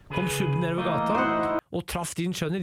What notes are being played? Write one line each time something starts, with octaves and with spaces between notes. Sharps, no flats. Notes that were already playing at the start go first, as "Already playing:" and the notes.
C#3 G#4 B4
E3 A3 A#3 D#5
D#4 E4 C5 F#5